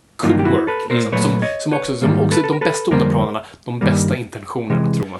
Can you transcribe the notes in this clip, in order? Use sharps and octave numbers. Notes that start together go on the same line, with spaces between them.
G2 D#3 F#3 A#3 D#4 F4
G4
E4 F#4
A4 B4
A#4 C5
A#2 F#3 A3 B4 C#5
C#5 D#5
B4 C#5
G#2 D#3 G3 A#3
A4 B4
A4
A#4
A4 B4
F2 D3 G3 A#3 A#4 C5
G2 D#3 G3 A#3
C3 E3 G#3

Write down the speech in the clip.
could work. Liksom. Mm. Som, som, också, som också de bästa onda planerna, de bästa intentionerna tror man.